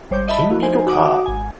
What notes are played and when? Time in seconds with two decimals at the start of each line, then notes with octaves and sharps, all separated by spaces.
0.11 G#1 G3 C5 C#5 D6 G6
0.28 D#5 E5 A5 B5
0.50 F3 E4 F#4
0.62 D#4 C5 G#5
0.87 F#4 F#5 D6 D#6
1.26 G#1 G#5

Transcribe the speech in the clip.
金利とか